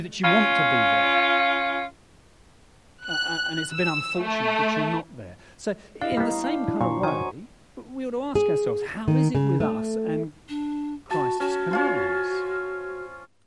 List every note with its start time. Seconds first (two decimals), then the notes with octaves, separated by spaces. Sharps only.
0.24 C#4 F4
3.06 F#6
3.75 E6
4.21 A3
6.01 D4 E4 D#5 F5
6.17 G3 B3 D#4 C#5 A#5
6.44 D4 F5 G5
6.81 F#2 A#2 C5 A#5 C#6
7.03 D#3 D#4 F#4 C#5 G#5 C#6
8.35 G#4
9.08 D#3
9.35 C#3
9.60 A3
10.49 D4
11.11 F#4 A5
11.40 C#4 F#4
11.71 C#4 F4 C5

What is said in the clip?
that you want to be there. Uh, and it's a bit unfortunate that you're not there. So, in the same kind of way, we ought to ask ourselves how is it with us and Christ's commands?